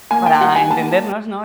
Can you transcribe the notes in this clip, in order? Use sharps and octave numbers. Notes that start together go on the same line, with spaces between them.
A#3 G#5
G5
G3 F#5
G#5
A#3 A5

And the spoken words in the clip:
para entendernos ¿no?